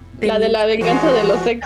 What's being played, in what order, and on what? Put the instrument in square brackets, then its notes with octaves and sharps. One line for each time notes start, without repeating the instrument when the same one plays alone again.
[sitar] E2 G#3 [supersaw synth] F3 F#4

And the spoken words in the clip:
la de la venganza de los ex.